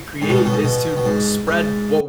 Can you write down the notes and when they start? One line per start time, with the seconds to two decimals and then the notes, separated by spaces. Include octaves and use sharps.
0.22 G#2
0.29 B2
0.38 G#2
0.46 B2
0.52 G#2
0.64 B2
0.97 B2
1.05 G#2
1.47 G#2